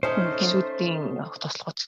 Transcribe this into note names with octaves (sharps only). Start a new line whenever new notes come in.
A3 C#4 D#4 C5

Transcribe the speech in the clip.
Гişүүдийн туслахуйч